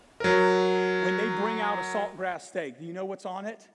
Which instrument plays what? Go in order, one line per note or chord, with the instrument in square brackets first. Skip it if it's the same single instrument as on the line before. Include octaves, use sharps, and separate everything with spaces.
[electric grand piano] F#3 A#4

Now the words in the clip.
When they bring out a saltgrass steak, do you know what's on it?